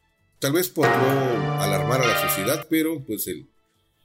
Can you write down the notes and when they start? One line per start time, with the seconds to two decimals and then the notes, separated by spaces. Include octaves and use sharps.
0.83 A#2 F#3 G#3 A#3 C#4 G4
1.27 D3 D5
2.03 G4 D#5 F5